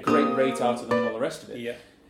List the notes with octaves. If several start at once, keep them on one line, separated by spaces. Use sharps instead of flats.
A#3 C4 G4 D#6
B4 D5